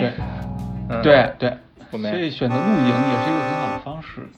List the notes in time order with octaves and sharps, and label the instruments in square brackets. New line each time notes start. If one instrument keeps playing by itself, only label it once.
[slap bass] B1 G#2 C#3
[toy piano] C5 C#5 B5
[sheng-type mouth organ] C4 D4 G4 A5 C#6 D#6